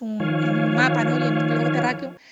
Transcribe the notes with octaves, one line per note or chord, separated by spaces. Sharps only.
D#3 F3 C#5 F5 G#5